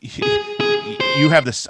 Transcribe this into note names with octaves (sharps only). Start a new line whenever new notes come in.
G#4
G#4
C5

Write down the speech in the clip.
you have this.